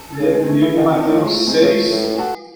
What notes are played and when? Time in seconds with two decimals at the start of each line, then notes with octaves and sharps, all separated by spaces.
0.19 C#3 G#3
0.33 G#3
0.43 C4
0.48 A3
0.62 E4 G#4
0.76 D#3 D#4 F#4
0.90 C4 D#4
1.04 D#3 A3 C#4
1.22 G#3
1.32 A3
1.47 G#3 C4
1.61 C#3 A3 C#4
1.90 A2
2.18 F#4 A4